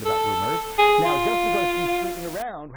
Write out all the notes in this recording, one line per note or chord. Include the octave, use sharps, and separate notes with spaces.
A4
G#4
F4